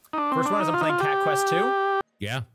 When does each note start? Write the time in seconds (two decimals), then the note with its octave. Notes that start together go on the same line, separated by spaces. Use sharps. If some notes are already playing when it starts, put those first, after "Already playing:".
0.13 D#4
0.18 D4
0.32 C4
0.46 D4
0.60 D#4
0.74 F4
0.81 D#4
0.89 F4
1.00 G4